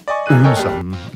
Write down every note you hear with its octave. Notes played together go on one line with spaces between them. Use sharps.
D5 D#5 G#5 C#6
F#2 E3 G#3 F#6 D#7
A4 A#4 C#5 D#5 G5 G#5
D#2 G3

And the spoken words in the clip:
uden sammen,